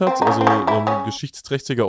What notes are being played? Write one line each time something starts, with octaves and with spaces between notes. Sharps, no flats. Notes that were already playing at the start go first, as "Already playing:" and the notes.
C4
D#4
C#3 C#4
C4
C#3 C#4
E3 E4
C#3 C#4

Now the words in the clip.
hat, also ähm, geschichtsträchtiger